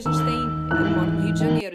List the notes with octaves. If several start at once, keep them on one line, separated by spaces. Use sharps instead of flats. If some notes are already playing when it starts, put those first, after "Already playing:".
D#2 D#3 E6
G#2 E3 F#6
D#3